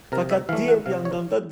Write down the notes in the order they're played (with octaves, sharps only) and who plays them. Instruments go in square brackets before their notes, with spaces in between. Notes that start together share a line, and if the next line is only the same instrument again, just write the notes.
[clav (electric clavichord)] C3 A#4
E5
E3 F5
A3
F#5
C3 F5
C#5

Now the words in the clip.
Fakat diğer yandan da